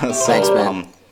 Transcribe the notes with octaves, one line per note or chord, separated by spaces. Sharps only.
A3 G4
C5
D3 A#4
G3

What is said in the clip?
so, Thanks, man. Um,